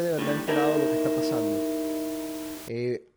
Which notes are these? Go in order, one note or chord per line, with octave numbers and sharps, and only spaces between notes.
A2 D3 G3
D#4 E4 G4 A4 A#4 D#5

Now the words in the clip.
de verdad enterado de lo que está pasando. Eh,